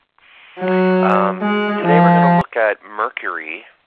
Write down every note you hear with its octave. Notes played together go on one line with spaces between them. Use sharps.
F#3
G#3
F3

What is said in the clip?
Um, today we're going to look at Mercury